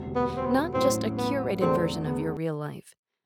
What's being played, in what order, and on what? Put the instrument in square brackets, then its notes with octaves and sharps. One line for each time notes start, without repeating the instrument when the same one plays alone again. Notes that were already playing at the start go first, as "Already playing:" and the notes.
Already playing: [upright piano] E1 D2 C3
[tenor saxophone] B3
C4
B3
[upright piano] A1 A2 F#3 [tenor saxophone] C4
[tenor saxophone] B3
[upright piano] E2 D3 A3 D4 F#4 [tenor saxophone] C4
[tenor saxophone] B3